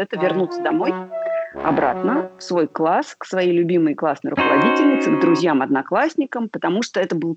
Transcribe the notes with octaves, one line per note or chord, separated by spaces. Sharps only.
D#3
F4
F#3
E5
C#2
F#3
C#4 D#4 F#4 C5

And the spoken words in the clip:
это вернуться домой, обратно в свой класс, к своей любимой классной руководительнице, к друзьям-одноклассникам, потому что это был